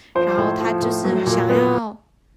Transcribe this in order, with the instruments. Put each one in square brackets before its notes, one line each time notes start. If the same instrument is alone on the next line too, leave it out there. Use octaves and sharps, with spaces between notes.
[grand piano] F3 C5
A2
F3
A2
F#3
A#2
B3